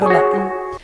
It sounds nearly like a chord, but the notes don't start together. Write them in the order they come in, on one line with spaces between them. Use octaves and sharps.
G#4 C#5 F#4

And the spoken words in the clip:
snälla. Mm.